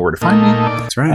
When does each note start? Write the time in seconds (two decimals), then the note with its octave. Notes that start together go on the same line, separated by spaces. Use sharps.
0.21 A#2 A3 D#4
0.67 D5